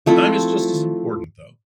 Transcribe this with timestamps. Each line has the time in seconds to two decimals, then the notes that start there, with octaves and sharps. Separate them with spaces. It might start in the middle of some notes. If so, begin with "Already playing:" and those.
0.06 F3 A3 C4 E4